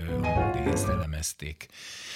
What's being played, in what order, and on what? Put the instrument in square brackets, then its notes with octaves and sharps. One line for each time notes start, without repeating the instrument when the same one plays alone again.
[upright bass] G#2 F3 [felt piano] B3
[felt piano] D#5 G#5 D#7
[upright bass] G#1 A2 [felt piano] F4 F#4 C#5
[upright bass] D2 A#2
[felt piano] G1 [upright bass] G2 F3
[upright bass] G#1 D2 [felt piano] C#5 D6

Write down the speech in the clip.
amíg ezt elemezték,